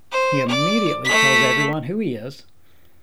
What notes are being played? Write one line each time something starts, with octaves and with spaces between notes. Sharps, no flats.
C5
D5
A3 B6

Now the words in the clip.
he immediately tells everyone who he is,